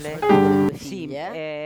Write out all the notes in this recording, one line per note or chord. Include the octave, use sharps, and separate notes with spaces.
G#4
G2 D3 G4